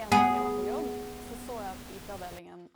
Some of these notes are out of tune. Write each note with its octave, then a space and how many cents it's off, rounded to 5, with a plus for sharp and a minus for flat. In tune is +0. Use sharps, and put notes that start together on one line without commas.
B3 +0 G#4 +0